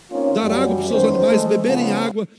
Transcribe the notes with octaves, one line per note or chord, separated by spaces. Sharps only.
A#3 C4 C#4 D#4 F4 C#5
F#2 G3
E2 D#3 C#4 C5
G#3 A3
C#3 F3 B3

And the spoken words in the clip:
dar água para os seus animais, beberem água